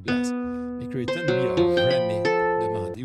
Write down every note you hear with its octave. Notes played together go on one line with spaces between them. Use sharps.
B3
C5
F#3
F3
G5
B5
A4